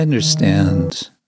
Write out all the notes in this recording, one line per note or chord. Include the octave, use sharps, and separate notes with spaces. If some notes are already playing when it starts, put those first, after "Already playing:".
D#3
D#3
E2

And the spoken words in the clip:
understand